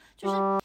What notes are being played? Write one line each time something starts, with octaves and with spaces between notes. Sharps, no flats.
G3